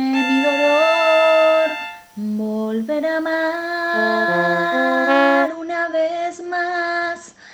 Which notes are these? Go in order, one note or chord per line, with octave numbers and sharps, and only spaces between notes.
F5 A5
A3
F3
C4
C#4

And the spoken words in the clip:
mi dolor, volver a amar una vez más,